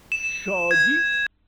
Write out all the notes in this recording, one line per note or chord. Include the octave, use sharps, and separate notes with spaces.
E7
G#6